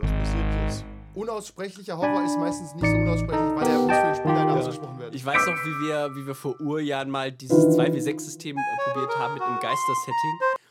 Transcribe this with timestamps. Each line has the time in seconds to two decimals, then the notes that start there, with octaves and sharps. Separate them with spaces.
0.03 G#1
2.02 D4 D5 G#5 B5
2.81 A1 D#4 D5 C#7
3.32 D#4 A4
3.61 B3 G4 A#4
3.89 G4 D#5 G5 A5
4.25 D#3 F4 G4
5.34 D6 E6 G6 B6 C#7 D7
7.50 D#3 E3 D4 F4 B4
8.57 G#5
8.78 C#5
8.95 G#4
9.08 A#4
9.40 F#4
9.69 C6
10.11 A#5
10.41 C5